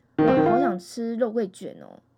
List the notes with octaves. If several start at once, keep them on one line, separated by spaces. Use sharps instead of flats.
D#3
C4
D#3
F4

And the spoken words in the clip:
哇，好想吃肉桂卷哦。